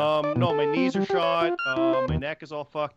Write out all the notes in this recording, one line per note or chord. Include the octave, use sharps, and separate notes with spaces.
D5
B2
A4
C4
G3
G4
C#5
F4
F6
E4
C5
D#2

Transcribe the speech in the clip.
Um, no, my knees are shot. Uh, my neck is all fucked.